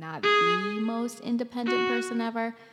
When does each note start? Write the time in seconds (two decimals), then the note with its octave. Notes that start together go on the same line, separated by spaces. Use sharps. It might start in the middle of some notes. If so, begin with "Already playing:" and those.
0.23 G#4
1.66 F#4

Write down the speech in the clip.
not the most independent person ever.